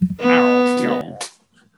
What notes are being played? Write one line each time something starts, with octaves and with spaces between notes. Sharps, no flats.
B3